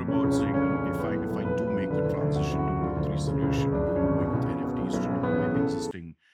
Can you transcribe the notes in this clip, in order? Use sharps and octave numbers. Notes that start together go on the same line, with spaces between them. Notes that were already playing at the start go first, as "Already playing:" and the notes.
Already playing: F2
C#3 C#4
C#2
C#4
C#2
D3 C#4
F2
C#4
F2
A2 B3
B1
A4
B1
F2 B4
F#3
B4
F#1
D3 B4
D2
D2
F2 F#4
F#1
F#4
F#1
D3 F4
D2
D2
C#3
C#2
C#2
F#2 D4
F3
C#4
G#1
B2
C#2
C#2
B2
B1
B1
G#2 C#4
A1 B3
C#4
A1
C#3 A4